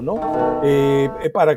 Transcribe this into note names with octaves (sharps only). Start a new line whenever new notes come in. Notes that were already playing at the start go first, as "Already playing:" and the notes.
D#3
A3
D#3
B2
A3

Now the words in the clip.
¿no? Para